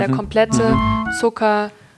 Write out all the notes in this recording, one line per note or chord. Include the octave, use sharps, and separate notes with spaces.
D2
A3
G#1 G2 C6
E2 E3 F#5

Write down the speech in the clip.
der komplette mhm. Zucker